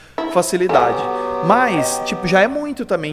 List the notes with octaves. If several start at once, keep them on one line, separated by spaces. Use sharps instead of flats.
E4
F#3 G3 B3 F#4 G4 A4 G#5
D#5 G5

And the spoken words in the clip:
facilidade. Mas, tipo, já é muito também.